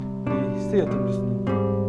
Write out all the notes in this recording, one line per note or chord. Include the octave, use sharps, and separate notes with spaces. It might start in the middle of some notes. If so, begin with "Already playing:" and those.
Already playing: C3 G3
B2 G3 D4
B2 G3
G#2 G3 C4